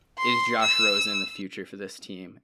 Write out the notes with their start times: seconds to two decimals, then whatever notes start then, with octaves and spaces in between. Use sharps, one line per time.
0.18 C6
0.62 E6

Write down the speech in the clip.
is Josh Rosen the future for this team?